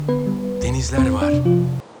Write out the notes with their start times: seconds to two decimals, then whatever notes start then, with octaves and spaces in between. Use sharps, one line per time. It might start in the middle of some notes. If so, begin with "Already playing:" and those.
Already playing: D3
0.09 B3 B4
0.26 G3
0.62 D2
0.97 F2 C4 C5
1.21 D4 D5
1.33 C3
1.45 F3 F4